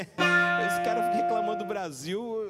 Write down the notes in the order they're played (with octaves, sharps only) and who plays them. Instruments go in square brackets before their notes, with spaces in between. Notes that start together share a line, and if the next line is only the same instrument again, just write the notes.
[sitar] F3 F4 D5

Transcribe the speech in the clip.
Os caras ficam reclamando do Brasil,